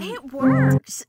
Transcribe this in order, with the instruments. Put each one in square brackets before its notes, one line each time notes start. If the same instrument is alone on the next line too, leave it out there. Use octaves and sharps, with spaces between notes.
[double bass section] F#2 C#3 C4